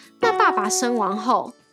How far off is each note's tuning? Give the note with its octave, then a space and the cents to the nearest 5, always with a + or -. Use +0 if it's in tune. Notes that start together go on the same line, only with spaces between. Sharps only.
F#4 +10